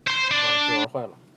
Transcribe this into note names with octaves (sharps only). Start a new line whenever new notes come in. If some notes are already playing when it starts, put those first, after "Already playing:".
C5 C6
D4